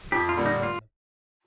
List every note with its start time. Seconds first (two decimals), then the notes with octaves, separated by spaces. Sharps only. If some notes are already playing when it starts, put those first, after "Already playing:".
0.12 F2 G4
0.29 F4
0.37 D3 G3 A#3
0.46 D#4
0.63 F4